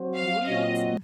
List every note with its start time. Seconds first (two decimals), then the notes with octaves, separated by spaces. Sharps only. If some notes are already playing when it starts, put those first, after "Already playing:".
Already playing: F#3 C4 F#4 C5
0.14 F5
0.45 A#2 F#3 C4 F#4 D#5